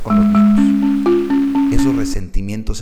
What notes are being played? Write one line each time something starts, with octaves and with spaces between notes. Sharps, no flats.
G#3
G#3
C#4
C#4
F4
C#4
C#4
C#4